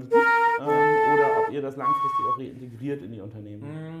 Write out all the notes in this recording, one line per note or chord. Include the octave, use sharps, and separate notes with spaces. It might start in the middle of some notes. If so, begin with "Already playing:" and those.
A#4
A4
C#6